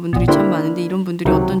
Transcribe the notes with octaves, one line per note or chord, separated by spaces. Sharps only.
A#1 B2
D3 A#3 D4 E4 G4 C5
C#2 C3 D#3 F#3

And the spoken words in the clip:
분들이 참 많은데 이런 분들이 어떤